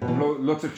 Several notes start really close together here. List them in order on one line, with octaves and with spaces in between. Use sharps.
B2 F#3 E3